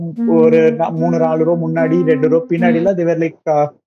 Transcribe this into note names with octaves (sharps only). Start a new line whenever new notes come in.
A#3
B3
C4
A#3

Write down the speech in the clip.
ஒரு மூணு நாலு ரோ முன்னாடி ரெண்டு ரோ பின்னாடி எல்லாம் they were like